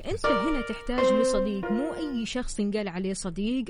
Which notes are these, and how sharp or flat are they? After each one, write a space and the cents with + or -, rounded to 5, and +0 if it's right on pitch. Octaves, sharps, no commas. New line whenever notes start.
A#4 +0 D5 +0
C4 -20 C5 +0
F4 +5 A#4 +25